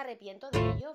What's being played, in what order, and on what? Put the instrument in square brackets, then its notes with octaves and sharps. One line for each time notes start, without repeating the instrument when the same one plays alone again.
[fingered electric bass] A1 D#2 [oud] A2 A3 F4